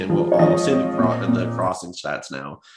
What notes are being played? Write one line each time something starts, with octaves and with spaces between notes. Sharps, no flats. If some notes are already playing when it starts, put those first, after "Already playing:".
Already playing: G#3
F3
C#5
F3 D#5
C4
A#2
A#2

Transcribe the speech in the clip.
And well, I'll, say the cro- the crossing stats now.